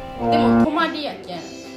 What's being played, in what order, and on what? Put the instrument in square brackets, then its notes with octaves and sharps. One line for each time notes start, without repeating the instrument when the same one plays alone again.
[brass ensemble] A#2 A#3